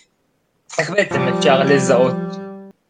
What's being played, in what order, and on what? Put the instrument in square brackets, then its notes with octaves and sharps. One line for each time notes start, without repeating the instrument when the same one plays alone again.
[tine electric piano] F3 [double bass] G3